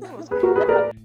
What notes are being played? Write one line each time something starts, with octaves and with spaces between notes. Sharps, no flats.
G#4 B4
F#4 A#4
G#4 B4
A#4 D5